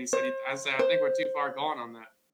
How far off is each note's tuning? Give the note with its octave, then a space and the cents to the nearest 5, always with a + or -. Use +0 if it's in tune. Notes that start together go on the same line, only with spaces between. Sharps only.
C5 +35
C5 +10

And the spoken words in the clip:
He said he, I said I think we're too far gone on that.